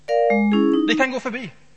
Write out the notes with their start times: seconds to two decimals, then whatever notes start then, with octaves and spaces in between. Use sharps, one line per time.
0.08 A#4 D5 F5
0.30 G#3
0.52 C#4 E4 G#4
0.74 D#4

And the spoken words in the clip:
Det kan gå förbi